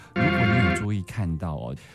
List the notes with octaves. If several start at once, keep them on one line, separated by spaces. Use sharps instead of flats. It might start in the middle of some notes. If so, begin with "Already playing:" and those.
F2 G3 C4 F4 F5 C#6